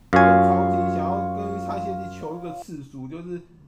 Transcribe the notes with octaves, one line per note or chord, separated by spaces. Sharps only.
F#2 F4 C#5 F5 G#5